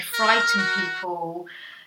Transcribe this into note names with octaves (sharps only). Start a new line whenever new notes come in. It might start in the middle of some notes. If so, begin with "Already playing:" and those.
A#4
F#4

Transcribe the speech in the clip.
frighten people